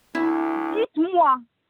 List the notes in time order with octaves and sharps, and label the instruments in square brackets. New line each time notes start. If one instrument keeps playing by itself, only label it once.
[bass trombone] D2 [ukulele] E4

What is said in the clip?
dites-moi,